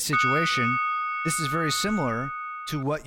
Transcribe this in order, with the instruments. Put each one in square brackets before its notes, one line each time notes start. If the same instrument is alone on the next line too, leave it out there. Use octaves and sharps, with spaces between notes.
[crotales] D#6 F#6 C#7